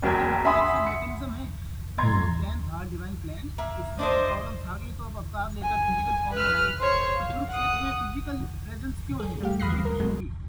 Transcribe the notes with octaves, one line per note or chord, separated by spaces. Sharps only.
F#1 E2 F#3 A#4 G5 G#6
E5 F#5 G#5 B5 C6 D#6
C#7
A#5 C6 G#6 A6
A#3 E5
D4 E4 C5 D5 D#5
G#5
B4 F6
C5 C#5
F5
F#5 D#6
G#4
G3 A3 G4 F5
B5 D#6 F6 F#6 A#6 C7
E3 G3
A#4
B2 F#3 G#3